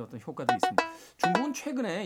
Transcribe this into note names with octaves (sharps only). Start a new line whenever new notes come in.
F#4
F#4
E4
F#4
E4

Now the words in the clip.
어떤 효과들이 있습니다. 중국은 최근에